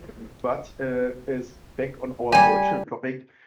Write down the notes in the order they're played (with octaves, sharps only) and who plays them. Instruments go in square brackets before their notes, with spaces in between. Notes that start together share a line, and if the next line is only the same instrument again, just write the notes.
[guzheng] G3 G4 [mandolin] G#5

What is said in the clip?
But uh, is back on our original topic.